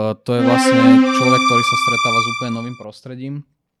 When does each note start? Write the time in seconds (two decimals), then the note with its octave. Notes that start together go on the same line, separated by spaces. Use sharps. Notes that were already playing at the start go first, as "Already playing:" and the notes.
0.36 C4
1.02 D6